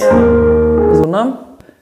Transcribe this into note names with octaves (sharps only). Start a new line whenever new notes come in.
C5
D#2 D#3 A#3 A#4
G#4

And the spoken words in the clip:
Ja. So, ne?